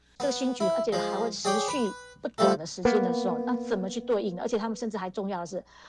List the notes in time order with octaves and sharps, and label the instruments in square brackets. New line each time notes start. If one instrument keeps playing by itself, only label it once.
[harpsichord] B3
E4
F3 G#3
G#4 C#5 D5 G5
B4
F3 G3 A3 A4
[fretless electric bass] A#3 B3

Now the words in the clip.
这个新局，而且还会持续。不短的时间的时候，那怎么去对应呢？而且他们甚至还重要的是，